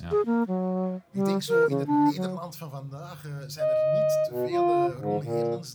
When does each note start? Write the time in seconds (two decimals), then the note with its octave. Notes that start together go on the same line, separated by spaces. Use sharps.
0.11 G#4
0.26 A#3
0.48 F#3
1.14 G3
1.49 A#4
1.70 C#3
1.87 D4
2.16 F#3
3.60 D#5
4.28 B2
4.51 F4
4.98 G#2
5.23 A#2